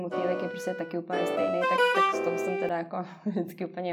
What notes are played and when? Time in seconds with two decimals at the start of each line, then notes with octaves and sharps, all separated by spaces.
0.11 B2 F#3 B3 D4 B4
1.12 A2 G3 B3 D4 A4
1.37 E5
1.62 C5
1.78 B4
1.95 G4
2.12 B2 A3 C4 E4 G4